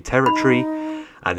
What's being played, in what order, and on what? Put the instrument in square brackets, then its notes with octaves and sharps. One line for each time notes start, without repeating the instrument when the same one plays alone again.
[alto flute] D#4 [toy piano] B5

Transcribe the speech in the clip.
territory, and